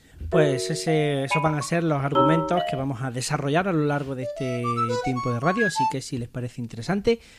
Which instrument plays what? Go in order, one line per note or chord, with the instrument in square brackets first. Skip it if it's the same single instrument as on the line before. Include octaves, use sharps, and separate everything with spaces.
[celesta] F#4 A#4 E5
F5
D5 G#5 B5 C#7 D#7 F7
C#6
D#4 G4 C#5 A#5 E6 G7
D#5 F5 F#7
[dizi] D5
E5
D6
E6
B4
F#5
C#6
C#6
G#6
A5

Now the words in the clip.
Pues ese, esos van a ser los argumentos que vamos a desarrollar a lo largo de este tiempo de radio, así que si les parece interesante,